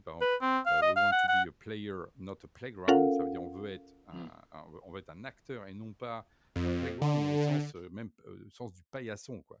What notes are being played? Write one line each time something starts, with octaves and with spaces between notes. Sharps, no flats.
B4
C4
F5
D#5
F5
F#5
F#5
C#4 F4 A4 A#4 F5 F#5
F2
D3